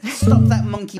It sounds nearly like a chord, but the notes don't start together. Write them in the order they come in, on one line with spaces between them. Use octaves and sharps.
G2 A3 B2